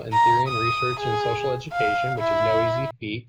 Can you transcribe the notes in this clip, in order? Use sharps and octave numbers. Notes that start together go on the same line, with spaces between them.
A#5
D#6
G#4
F5
E4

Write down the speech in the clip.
in Theory and Research in Social Education, which is no easy feat.